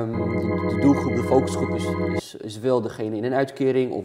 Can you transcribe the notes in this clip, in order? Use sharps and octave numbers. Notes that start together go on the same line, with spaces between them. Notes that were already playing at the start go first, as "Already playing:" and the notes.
F#2 F3 D#4 G#4 B4 C6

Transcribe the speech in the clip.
Ehm, de, de doelgroep, de focusgroep is, is, is wel degene in een uitkering of